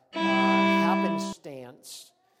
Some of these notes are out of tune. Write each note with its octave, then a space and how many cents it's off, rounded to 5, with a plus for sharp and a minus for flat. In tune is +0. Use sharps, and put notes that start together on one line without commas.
G3 +0 E4 +0